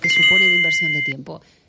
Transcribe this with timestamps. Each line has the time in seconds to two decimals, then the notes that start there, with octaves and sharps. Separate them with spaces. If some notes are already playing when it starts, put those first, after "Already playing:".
0.04 C7
0.10 F#7
0.16 C7
0.23 F#7